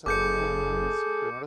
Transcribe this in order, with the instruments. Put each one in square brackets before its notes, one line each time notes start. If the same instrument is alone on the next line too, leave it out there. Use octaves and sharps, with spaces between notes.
[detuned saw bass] F#1 [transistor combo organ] G#4 A4 [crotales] D6 G6 C#7